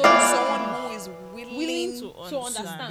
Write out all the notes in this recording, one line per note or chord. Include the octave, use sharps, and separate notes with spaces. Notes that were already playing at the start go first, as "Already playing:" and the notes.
E3 D5 F5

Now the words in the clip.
Absolutely. Someone who is willing, Willing to to understand. understand.